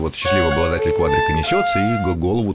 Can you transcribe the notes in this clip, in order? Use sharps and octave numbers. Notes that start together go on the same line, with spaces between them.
C#5 F#5
A4
A5
F5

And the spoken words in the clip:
вот счастливый обладатель квадрика несется и голову